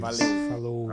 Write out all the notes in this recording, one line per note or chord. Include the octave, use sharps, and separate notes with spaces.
D4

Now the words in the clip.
Valeu. Falou.